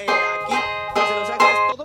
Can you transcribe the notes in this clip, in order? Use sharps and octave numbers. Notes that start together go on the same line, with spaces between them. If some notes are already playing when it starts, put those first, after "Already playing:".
G#4 C5 D#5 D6
G#4 C5 D#5
G#4 C5 D#5
G#4 C5 D#5 C6